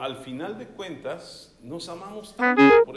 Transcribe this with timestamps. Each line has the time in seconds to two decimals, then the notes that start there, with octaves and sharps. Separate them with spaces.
2.41 B3
2.58 C#4 G#4
2.70 A#4